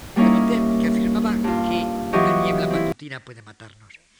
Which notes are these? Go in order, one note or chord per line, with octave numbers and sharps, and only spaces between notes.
G3 A#3 C#4 D#4 E4
G2 F4
E3 F#3 F4 G4 D#5 C#6
C4 E4